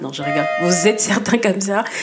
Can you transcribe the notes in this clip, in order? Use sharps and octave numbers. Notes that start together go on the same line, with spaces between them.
D#5 F5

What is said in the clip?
Non, je rigole. Vous êtes certain comme ça